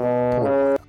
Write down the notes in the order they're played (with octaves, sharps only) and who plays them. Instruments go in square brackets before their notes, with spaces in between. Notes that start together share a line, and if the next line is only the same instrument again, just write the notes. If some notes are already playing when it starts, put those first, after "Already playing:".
Already playing: [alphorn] B2
C#3